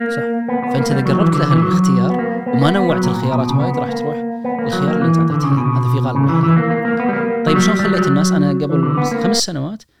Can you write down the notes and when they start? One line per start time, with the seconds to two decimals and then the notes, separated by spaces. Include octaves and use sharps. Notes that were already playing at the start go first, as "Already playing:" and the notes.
Already playing: A#3
0.48 B3
0.63 B3
0.77 A#3
0.91 G3
1.06 F#3
1.19 E3
1.33 D3
1.51 E3
1.62 F#3
2.10 B3
2.19 A#3
2.46 B3
2.54 A#3
2.61 B3
2.76 B3
2.90 F#3
3.03 A#2
3.22 A#2
3.31 B2
3.41 B2
3.50 C#3
3.60 B3
3.73 B3
3.89 A#3
4.44 B3
4.59 A#3
4.73 F#3
4.88 A#3
5.02 E3
5.30 D3
5.44 C#3
5.57 B2
6.15 C#3
6.29 E3
6.43 E3
6.57 A#3
6.70 A#3
6.85 A#3
7.00 B3
7.09 G3
7.13 A#3
7.47 F#3
7.56 G3
7.79 G3
7.85 F#3
7.94 G3
7.98 F#3
8.69 E3
8.83 D3
8.97 B3
9.11 A#3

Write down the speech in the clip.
صح. فأنت إذا قربت لها الاختيار وما نوعت الخيارات وايد راح تروح الخيار اللي انت اعطيته إياه. هذا في غالب الأحيان. طيب شلون خليت الناس؟ أنا قبل خمس سنوات